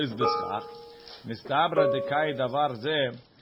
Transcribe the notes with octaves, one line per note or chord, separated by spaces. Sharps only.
A4 A#4 G#5
G4 C#5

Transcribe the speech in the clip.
is the schach. Mistabra dekai davar ze